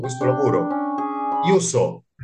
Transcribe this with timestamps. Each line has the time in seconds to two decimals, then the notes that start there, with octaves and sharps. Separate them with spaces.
0.03 G5
0.21 D4
0.70 C#4
0.98 G#4
1.32 B5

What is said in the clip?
questo lavoro, io so